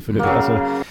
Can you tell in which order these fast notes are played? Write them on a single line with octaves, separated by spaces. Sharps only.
A#3 F#3 C#3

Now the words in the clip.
För du, mm. alltså,